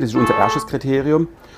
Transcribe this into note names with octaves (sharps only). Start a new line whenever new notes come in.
A3 F4 G#4 A4